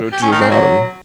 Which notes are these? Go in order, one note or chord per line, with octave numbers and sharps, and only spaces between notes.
G4
C#4
D#3
C4
F#3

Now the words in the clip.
Ču, ču, naravno.